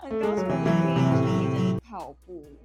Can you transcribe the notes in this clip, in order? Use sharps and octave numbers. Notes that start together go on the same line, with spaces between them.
A3
G#3
F#3
C3 E3
E3 F#3 A3
C3
C3 F#3 A3
A2 C3
F#3 A3
C3
F#3 A3